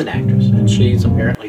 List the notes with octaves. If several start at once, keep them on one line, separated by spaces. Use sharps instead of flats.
A2 C3 G3
A2 G3 G#3
B1 G#2
F#2 A#2
F#2 B2 A3 A#3
F3